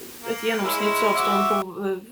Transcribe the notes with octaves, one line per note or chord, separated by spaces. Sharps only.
A#3
G#3 C#4 E4
F#4 E5 D6